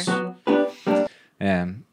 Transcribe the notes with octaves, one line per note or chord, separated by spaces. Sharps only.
F#3 B3 F#4
B3 D4 G4 B4
G3 A#3 D4